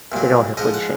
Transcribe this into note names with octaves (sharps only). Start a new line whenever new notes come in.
C2 A#2 F#3
G#2 F3 G#3 D#5
F#5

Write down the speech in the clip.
که راه خودش رو